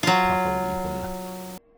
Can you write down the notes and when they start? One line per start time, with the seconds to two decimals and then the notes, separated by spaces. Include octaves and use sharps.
0.03 F#3 F4